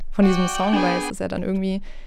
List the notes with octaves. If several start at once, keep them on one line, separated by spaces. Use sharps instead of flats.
F#4 D5 G5
B3 D4 G#4